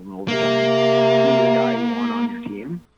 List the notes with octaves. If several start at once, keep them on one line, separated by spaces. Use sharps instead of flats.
C3 A#3